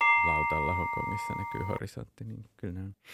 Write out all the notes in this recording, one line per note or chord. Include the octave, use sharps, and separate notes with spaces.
A#5 D6 C7